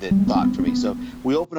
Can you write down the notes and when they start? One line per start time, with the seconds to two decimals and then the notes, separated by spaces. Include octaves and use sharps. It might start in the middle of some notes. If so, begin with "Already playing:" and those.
0.11 G3
0.19 G#3
0.27 B3
0.35 C4
0.43 B3
0.59 C4
0.67 B3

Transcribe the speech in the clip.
that thought for me. So we open